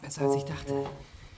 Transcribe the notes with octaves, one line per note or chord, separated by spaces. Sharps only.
C#3
C#3